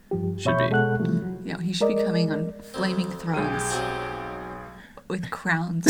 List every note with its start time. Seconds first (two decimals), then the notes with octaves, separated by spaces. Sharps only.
0.11 G2 F3 G4
0.45 B2 C#5 E5 B5 C#6 G6
0.70 B2 G#3 A4 F#5 F#6
1.00 C3 E3 F3 G3 A3
1.22 F#3
1.81 G#3 A#4 D5 D#5
2.74 D2 C4
3.34 B1 G4 G#4 D#7
3.70 F#3 C4 F#4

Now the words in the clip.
should be. You know, he should be coming on flaming thrones with crowns.